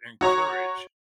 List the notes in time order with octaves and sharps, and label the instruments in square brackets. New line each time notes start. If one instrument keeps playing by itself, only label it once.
[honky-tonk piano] F#4 C#5 A#5 C#6